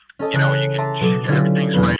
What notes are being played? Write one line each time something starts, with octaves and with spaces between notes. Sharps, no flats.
C#4 A4 D#5 A5
C#3 E3 C#5 D#6 F#6 C7
E5 A5 A#5 C6 D6
B2 F#3 A4 D6 D#6 E7
D3 C#4 E4 F4 G4
E2 B2 F#3 A#3 B3